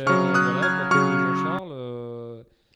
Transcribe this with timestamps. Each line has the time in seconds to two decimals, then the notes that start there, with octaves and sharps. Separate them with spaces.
0.06 C#3 F#3 C#6 F6
0.34 D#6 F#6
0.62 F6 G#6
0.91 C#3 F#3 C#6 F6